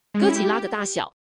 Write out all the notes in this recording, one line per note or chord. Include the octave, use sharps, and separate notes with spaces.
G#3
C#4
E4
G4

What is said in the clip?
哥吉拉的大小，